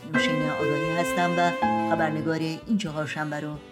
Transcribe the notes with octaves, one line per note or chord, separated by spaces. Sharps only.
B3 C4 C5 G6 B6
E4 A4
C4
A2 E4 G#5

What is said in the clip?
نوشین آگاهی هستم و خبرنگار این چهارشنبه رو